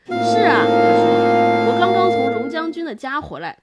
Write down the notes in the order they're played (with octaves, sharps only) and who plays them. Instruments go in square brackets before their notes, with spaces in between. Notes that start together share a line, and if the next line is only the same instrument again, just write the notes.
[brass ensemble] A2 A#3 [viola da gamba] C4 D#4 [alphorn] F4 [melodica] F5